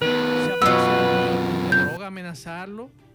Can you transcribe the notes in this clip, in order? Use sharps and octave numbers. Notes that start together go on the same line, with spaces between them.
D#3 B3 B4
F#2 B2 B3 F4 E6
G6